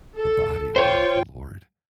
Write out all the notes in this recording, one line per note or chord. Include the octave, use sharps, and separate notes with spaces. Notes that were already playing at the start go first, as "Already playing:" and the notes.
A4
F4 C5 C#5 G5